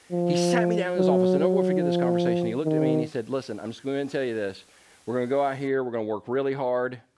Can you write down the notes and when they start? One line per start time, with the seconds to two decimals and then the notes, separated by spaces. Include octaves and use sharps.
0.12 F3
0.97 F#3
1.39 F#3
1.80 F3
2.65 D#3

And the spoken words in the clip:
He sat me down in his office, and I never will forget this conversation. He looked at me and he said, Listen, I'm just going to tell you this. We're going to go out here, we're going to work really hard.